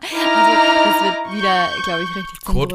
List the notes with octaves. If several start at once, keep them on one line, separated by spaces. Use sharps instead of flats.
D#4 E4 D#5 A#5 D6 F6
C#6 G6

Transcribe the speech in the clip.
also das wird wieder, glaube ich, richtig zum Kurt.